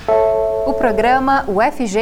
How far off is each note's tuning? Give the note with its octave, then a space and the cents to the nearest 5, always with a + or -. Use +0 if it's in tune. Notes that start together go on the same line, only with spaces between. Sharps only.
A4 +0 C#5 -15 E5 +0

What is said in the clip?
O programa UFG